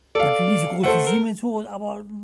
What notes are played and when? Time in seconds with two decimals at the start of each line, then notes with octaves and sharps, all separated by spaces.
0.15 A4 D5 F5
0.83 A3 A4 C5 F#5
1.07 A#4